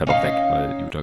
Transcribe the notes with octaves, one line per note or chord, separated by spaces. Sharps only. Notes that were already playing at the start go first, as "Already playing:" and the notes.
C#4 D#4 F5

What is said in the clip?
halt auch weg, weil Utah